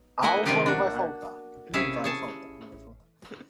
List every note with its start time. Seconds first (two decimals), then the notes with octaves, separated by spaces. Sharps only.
0.22 A#3 E4 D#5 F#5 G#5
0.45 C3 D#3 G3 F4 G4 F5
0.66 D4 F#4
1.73 C3 C#4 E4 G#4 E5 F5
2.04 G#4 C#5 A5